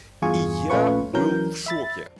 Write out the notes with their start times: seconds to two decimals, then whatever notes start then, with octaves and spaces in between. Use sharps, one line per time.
0.22 E2 G2 F4 G#4 G#5 C#6
0.70 A#1 A3 C#4 F4 B4 C#6
1.13 E3 F#3 C#4 A#4 G6
1.66 E5 B5 A6